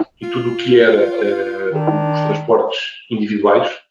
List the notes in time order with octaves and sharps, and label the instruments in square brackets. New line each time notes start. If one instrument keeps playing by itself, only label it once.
[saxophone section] F4
[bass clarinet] D#3 [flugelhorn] D4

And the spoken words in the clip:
e tudo o que era os transportes individuais,